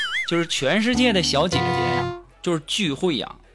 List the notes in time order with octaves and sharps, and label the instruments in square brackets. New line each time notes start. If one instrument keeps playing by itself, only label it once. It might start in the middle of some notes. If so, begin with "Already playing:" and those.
[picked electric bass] D2 B3 D4
[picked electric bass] G2 C3 F3 [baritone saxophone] F4 [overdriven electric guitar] B4 F#5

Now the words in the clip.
就是全世界的小姐姐呀。就是聚会呀，